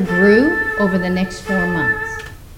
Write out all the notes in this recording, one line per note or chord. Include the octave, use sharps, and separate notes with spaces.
A4
A4